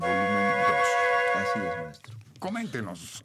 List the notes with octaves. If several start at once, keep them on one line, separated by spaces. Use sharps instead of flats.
B4 C#5 F5 C#6